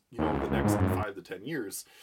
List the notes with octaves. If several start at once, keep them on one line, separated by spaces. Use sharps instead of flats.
D#2
C#2
C#2
G#2
F#2